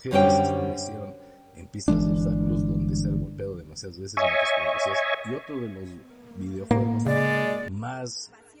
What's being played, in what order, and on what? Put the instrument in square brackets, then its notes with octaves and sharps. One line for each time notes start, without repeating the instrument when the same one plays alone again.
[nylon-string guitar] F#2 D3 G3 C#4 C5 G5
[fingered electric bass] G1 E3 G#3 D4
[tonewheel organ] C#5 D#5 E5 G#5 C#6
[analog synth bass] A2 [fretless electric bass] A#3
[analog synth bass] C#3 [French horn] G#3 [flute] D5